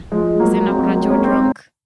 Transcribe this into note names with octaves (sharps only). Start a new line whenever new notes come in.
F3 G#3
F#3 A#3
G#3 C4
F#3 A#3
G#3 C4
A#3 C#4
C4 D#4